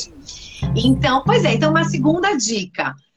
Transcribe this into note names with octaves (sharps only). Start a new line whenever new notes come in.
C2 C#3 F3
D3 G3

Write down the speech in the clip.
Sim. Então, pois é, então uma segunda dica